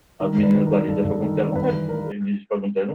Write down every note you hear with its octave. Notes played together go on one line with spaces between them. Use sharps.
D#3 A#4
G2
B4
D#3
A#4
D#3
G2 A4
G2
D#3
D#3
G2 B4
E3
A#4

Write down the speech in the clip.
As Meninas da Lídia Faguntelli no, no